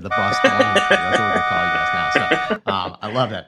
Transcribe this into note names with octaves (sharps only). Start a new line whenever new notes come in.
D#5 F#5 D6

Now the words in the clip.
The Bostonian crew. That's what we're gonna call you guys now. So um, I love that.